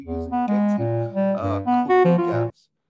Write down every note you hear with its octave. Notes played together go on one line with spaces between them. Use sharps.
E2
B3
G#3
A#2
G3
G2
B3
F#4
F3
F4
A#2